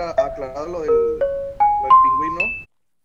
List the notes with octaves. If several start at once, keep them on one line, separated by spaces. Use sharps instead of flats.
E5
A#4
C#5
G#5
C6
E7